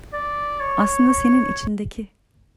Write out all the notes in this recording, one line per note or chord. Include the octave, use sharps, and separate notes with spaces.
D5
C#5
C#5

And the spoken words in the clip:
Aslında senin içindeki